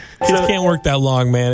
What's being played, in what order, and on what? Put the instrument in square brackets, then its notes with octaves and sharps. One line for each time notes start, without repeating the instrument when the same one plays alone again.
[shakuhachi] C5 [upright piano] G5 A5
[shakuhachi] C5
C#5